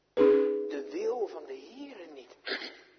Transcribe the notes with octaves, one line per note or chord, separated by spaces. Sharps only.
C#4 D#4 G#4 B4